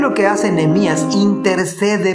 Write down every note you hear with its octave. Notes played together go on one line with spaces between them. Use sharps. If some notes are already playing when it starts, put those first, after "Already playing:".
Already playing: D#4 F4 G4
G#4
C4
D#4
C#4
C4